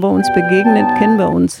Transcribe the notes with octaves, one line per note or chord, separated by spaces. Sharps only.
B2 G3 B3 G5
B2 F#3 B3 D#4 A5